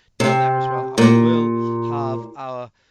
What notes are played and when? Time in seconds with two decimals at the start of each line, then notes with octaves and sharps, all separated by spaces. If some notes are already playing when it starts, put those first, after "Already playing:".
0.20 C3
0.98 A#2